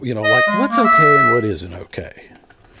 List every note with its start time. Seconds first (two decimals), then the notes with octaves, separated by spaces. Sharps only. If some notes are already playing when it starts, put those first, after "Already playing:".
0.24 D#5
0.48 G#3
0.71 A#3
0.84 E5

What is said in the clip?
You know, like what's okay and what isn't okay.